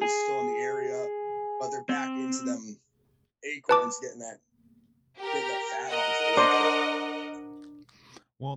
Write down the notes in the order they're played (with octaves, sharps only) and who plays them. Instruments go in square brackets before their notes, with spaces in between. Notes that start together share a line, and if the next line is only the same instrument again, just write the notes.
[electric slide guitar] G#4
C4
[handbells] B4 A5 D6
[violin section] G4 A#4
A#4 D#5 F#5
[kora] D4 C5